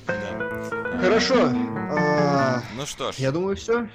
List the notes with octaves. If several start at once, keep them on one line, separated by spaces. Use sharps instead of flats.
F#3 C5
A2
B4
A2
A2 A#4
B4
B3
A#4
F#3
B3
A2
F#3
F3 A4
F3 G#4
C#4
A#2 D4